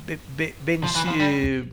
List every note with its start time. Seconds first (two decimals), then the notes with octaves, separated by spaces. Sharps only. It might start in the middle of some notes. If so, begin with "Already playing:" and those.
0.84 F3
0.96 E3
1.07 F3
1.20 G3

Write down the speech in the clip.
venció